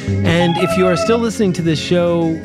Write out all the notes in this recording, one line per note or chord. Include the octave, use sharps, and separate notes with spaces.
G2
G#5
E5